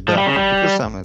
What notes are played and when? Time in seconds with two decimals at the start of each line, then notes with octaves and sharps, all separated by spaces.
0.08 F3
0.18 G3
0.27 C#3
0.36 G3